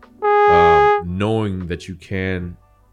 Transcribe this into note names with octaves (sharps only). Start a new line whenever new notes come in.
G#4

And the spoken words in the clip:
um, knowing that you can